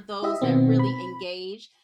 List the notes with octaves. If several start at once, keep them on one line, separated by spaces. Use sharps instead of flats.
E4 G4 D#5 E5
B2 D#3 B3 C4
B5